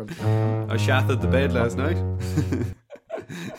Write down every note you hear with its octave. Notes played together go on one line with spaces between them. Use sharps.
A2
G#2
F2
F#2
F#2